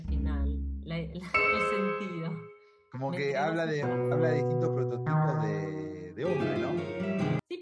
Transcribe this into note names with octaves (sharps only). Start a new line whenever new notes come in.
C#2 D#3
G#4 C5 E6 C#7 E7
B2
D#3
G4 G#4 G#5
D2 C#3 D#4 F4 E5
F4
A#4 C#5
G3 E5
C3 D#3 G3 G#3 B3 D4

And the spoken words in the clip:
final la- la- el sentido. Como Me que habla de, corazón. habla de distintos prototipos de, de hombre, ¿no? Sí,